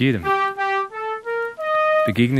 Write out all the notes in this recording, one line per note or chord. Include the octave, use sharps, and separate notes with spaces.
G4
G4
A4
A#4
D#5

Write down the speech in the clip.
jedem. Begegne